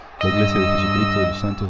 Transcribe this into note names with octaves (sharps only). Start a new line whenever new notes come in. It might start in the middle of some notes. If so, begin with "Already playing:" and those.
G2 D#5 E6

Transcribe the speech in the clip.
la Iglesia de Jesucristo de los Santos